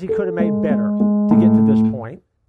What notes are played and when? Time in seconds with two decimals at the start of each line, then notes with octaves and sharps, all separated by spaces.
0.09 A4
0.39 G#3
0.70 G#3
1.00 G#3
1.31 A2